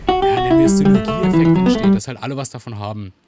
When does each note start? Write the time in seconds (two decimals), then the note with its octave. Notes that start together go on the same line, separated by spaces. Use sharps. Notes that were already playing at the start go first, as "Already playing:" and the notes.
0.09 F#4
0.22 G4
0.37 F#4
0.50 E4
0.65 G3
0.85 G3
0.94 A3
1.08 A3
1.23 F#3
1.33 E3
1.45 E3
1.56 F#3
1.66 B3
1.75 A3
1.83 G3